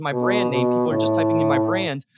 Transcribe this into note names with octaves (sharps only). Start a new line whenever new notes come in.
B2
B2
A2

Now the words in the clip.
my brand name, people are just typing in my brand.